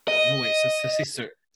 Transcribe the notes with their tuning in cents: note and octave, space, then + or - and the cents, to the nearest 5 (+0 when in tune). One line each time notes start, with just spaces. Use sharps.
D#5 +0